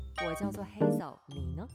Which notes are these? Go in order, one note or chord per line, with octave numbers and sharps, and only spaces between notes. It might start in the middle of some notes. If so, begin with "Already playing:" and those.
D#5 G5 C#6
G#2
D#3 G3 G#3 A#3 D4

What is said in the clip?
我叫做 Hazel，你呢？